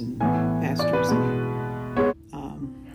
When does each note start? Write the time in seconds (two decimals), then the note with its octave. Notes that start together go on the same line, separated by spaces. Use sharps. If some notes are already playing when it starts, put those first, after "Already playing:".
0.20 A2 E3 B3 G#5
0.79 D5
0.93 B4
1.08 B2 G#3 B3
1.97 G#3 B3 C#5